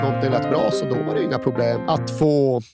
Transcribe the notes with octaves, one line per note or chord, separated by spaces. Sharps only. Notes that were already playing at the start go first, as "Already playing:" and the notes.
Already playing: A#2 F5
C4
D3 F5
D#5
C4
D#5
G3
D#3
C4
C4
F3
C4
A#2